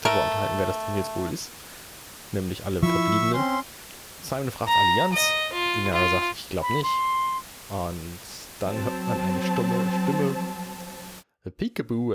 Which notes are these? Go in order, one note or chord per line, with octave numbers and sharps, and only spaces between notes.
A3 A#4
F3 E4 E5 C#6 E6
C4 C#4 C6
A#5
D#5
F4
F4
B5
C6
F#3 C4 A5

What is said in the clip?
darüber unterhalten, wer das denn jetzt wohl ist, nämlich alle Verbliebenen. Simon fragt Allianz, Inara sagt, ich glaube nicht. Und dann hört man eine stumme Stimme. Peekaboo,